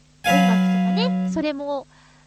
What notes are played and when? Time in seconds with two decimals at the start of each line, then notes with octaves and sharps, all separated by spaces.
0.24 F#3 B4 F5 G#5